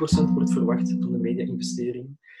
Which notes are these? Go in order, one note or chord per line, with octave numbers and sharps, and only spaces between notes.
F3 F#3 A#3 B3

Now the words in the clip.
10% wordt verwacht van de media-investering.